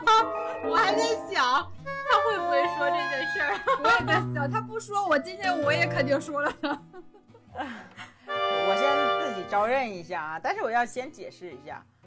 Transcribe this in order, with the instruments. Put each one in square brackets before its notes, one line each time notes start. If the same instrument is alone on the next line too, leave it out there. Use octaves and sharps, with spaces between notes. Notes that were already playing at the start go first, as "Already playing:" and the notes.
[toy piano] D#4 G#4 B4 E5 C6 D#6
A#4 E5 G#5 A5
A5
C#4 F4 A4 B4 D5
C#4 D4 E4 F#4 D#5 E5
[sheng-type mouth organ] C#5
D5
F4
A5
F4
G#5
[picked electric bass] B2
[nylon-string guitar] E5
[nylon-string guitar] C#4 [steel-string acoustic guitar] D5
[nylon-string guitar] B2 F3
[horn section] G4 A#4 F5 [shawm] D5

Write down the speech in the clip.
我还在想他会不会说这件事儿。我也在想，他不说，我今天我也肯定说了的。我先自己招认一下啊，但是我要先解释一下，